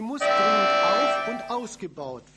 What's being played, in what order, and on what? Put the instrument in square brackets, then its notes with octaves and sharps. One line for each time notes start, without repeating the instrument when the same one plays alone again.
[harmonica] D5 E5 G5